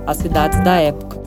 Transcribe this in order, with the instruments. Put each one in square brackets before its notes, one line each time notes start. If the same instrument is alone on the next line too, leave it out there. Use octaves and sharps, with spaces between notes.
[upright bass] E2
[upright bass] F#2 [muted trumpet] G4
[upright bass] F#2